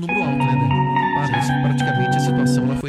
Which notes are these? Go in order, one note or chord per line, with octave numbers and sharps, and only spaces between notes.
B3 G#5
C#3
C#3 A#5
C#3
F#3 A#5
C#3
A#5
C#3 A5
C#3
B3 G#5
C#3 G5
B3
B3 G5
F#3
C#3
B3
C#3
C#3